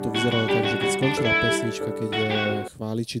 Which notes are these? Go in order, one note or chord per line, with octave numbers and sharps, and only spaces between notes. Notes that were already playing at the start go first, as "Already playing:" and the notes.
Already playing: B2 G3 D4
B2 F#4
F#4
G3 D4 G4
F#4
G3 F#4
D4
D4 A4
E4
G3
D4 A4
A3 F#4
G4
F#4
C4 F#4